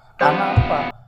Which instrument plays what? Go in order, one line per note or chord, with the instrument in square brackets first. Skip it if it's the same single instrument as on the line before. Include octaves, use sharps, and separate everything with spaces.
[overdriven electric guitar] F2 B3 [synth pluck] D4 G4 C5